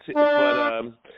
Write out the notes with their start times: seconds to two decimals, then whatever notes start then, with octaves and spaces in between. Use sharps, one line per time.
0.15 D4